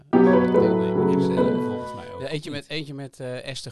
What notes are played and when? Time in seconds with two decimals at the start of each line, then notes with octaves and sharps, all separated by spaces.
0.13 B2 F#3 B3 G4
0.27 C#5
0.33 B4
0.54 A2 F#3 A3 B4
0.95 C#3 F#3 A3
1.37 B2 A3 B4